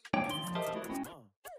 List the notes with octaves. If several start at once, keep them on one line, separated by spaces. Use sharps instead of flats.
A#3 D4 C#5 G5
D#3 C6
F3
G4 A#4 C5 D#5 E5 A5
A3 E4 F#4
C4 C#4